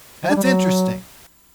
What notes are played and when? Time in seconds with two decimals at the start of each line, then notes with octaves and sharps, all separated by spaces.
0.24 F3
0.30 D4
0.37 G3
0.43 F#3